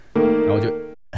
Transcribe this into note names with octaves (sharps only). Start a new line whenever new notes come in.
D#3 A3 A#3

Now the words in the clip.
然后就